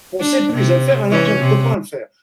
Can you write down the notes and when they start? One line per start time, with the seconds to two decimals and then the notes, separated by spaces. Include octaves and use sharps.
0.20 D4
0.53 C3
1.11 E3 C#4
1.40 C3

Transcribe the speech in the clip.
On s'épuise à le faire alors qu'on ne peut pas le faire.